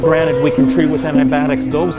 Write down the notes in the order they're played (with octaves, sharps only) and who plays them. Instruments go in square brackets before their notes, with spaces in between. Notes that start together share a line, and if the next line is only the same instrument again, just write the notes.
[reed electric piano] B4
C4
C4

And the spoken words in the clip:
granted we can treat with antibiotics. Those